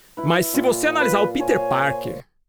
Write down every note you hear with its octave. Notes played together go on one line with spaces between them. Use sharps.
E4 B4
A#2 F4
B4
C5 C#5 G#5